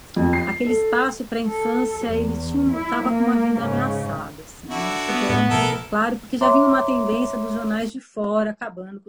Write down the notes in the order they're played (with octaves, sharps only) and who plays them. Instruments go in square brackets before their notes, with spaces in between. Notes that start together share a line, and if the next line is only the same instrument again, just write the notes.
[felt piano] F2
C7
A4
[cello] A4
E2
E4
A#3
G#2 C#3
[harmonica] D3 E4 F#4
[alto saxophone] B3
[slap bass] A2 [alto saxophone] B3
[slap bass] B2 F3 A#3 [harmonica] E4 A4 A#4
[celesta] C#5 E5 A#5 C6 D6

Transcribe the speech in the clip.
aquele espaço para a infância ele estava com uma vida ameaçada assim né isso já era um pouco claro porque já vinha uma tendência dos jornais de fora acabando com